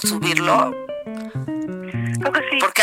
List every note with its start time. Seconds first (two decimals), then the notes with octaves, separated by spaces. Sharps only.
0.04 G#3
0.21 D#3
0.53 C4
0.72 C5
0.89 D5
1.06 A3
1.35 C3
1.48 D#4
1.68 F#3
1.94 A#2
2.21 F#4
2.40 C5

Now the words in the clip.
subirlo? Creo que sí. Porque